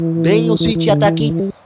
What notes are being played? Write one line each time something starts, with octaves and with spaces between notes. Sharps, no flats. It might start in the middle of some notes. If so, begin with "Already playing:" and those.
Already playing: E3
E3
E3
D3
E3
D3
E3
G3